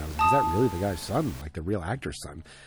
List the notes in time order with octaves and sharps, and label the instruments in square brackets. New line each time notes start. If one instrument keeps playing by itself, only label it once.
[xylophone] A5 D#6